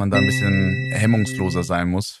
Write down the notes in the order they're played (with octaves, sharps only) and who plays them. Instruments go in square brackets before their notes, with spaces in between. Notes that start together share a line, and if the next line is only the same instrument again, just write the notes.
[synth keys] C3 B6 E7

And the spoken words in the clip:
man da ein bisschen hemmungsloser sein muss,